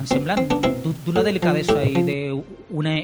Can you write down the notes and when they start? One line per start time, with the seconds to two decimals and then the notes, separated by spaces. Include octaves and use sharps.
0.11 B2 C4
0.37 C4
0.50 B3 D4
0.63 B2 C4 E4
1.16 A2
1.43 F3
1.69 A2 E4 G4
1.95 F3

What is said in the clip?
em semblen d'u- d'una delicadesa i d'una